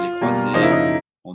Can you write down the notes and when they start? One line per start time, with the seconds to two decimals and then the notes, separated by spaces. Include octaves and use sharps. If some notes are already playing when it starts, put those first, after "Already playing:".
Already playing: F4
0.21 B2 G3 A#3
0.54 C#3 F3 A#3 D#4
0.63 E4
0.71 D#4